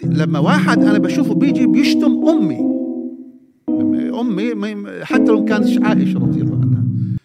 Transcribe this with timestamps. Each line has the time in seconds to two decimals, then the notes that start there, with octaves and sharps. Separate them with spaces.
0.03 C3 E3
0.40 D#3 F#3
0.66 D#4
0.76 C4 E4
1.12 C4 E4
1.49 B3 D#4
1.86 B3 D#4
2.22 D#4 F#4
2.47 D#4
2.59 C4 E4
3.68 B3 D#4
5.10 D#4
5.14 A3 C4
5.51 G3 B3
5.87 D#3 F#3
6.17 C3
6.24 B2 D#3
6.53 B2
6.60 A2 C3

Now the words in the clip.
لما واحد أنا بشوفه بيجي بيشتم أمي. أمي ما- حتى لو ما كانتش عائشة رضي الله عنها.